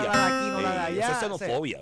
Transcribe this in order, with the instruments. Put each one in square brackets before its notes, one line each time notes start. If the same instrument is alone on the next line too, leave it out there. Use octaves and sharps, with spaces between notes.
[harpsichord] C4